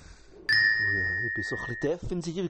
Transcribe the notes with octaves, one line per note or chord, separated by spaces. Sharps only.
A6 A#6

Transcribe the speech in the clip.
Und, äh, ich war so ein bisschen defensiv.